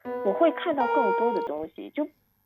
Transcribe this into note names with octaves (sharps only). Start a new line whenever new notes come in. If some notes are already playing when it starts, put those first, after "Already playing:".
B3
A#4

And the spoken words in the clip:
我会看到更多的东西，就